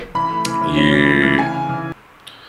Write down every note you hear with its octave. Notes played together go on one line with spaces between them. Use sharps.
E3 B5
A3
E3
E3
C#4
E3
A3
E3
C#3 G#5
C#3
E3